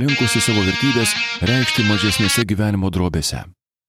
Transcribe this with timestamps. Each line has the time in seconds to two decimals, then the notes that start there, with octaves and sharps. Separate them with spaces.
0.09 A#3
1.01 G#3
1.16 A#3
1.47 C4
1.62 D#4
1.78 C4
1.93 A#3
2.08 C4
2.24 C#4